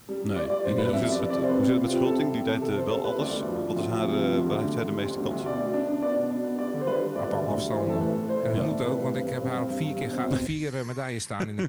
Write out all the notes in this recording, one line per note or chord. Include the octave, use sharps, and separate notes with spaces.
G3
G3
G3 D5
G3 D5
G3 C5
B2 B4
F2 E5
G3
D5
F2
D5
C3
C5
C4 B4
C3
C3 F4
C4 G4
C2 A4
C2 G4
C3 G4
C3 A4
C2 A4
C3 C5
C2 A4
G3 B4
D2 D5
D2
F3
F3
D2
F3
C3
F3
D2
D3
D3
D3
G3
D2
D2
D2
B2 D5
B3
D4
D4
B3 D5
B2
D4
B3
G3 D5
D3
C5
G3 B4
G3
D2 D5
D3
D2
G3
E3 C5
A2 A4
A3 B4
A3
A3 C5
A2
A3 D5
A2
C4 B4
G2
G2
G2
C4
G2
G2
G2
B2
C4
B2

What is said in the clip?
Nee. En, hoe, zit het met, hoe zit het met Schulting? Die eh, wel alles. Wat is haar, eh, waar heeft zij de meeste kans? Op alle afstanden. En dat Ja. moet ook, want ik heb haar op vier keer ga- vier medailles staan in de